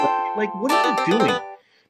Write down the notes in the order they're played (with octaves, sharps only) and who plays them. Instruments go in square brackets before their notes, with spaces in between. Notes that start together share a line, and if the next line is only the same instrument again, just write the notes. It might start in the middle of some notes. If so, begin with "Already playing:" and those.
Already playing: [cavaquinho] F4 A4 C5 G5
[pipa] A3 [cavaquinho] G4 D5 A5
[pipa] B3
C4
B3
C4
B3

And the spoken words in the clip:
Like like what are you doing?